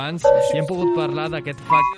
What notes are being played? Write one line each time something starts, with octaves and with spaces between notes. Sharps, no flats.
B4 C#5 D5 A5
F4
B5 C#6 C7 D#7